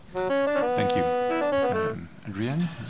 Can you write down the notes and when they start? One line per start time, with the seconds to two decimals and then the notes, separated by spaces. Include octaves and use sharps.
0.15 F#3
0.30 C#4
0.47 D4
0.55 C#4
0.62 B3
1.30 E4
1.41 D4
1.52 C#4
1.63 B3
1.73 A3